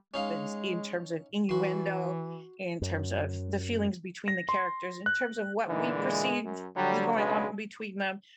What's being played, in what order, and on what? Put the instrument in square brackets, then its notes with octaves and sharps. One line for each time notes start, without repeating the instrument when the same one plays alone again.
[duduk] G#3 [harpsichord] C#4 D#4 F5
[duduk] E3 [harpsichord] F#4 C6
[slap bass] F#2
[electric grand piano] A#6
C6
F#6
[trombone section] A#2 D3 E3 [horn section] D#4
[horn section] G#3
F#2
[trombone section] D3 F#3 [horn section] G3
[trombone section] B1 C#3 G#3 [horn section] D4 F#4 B4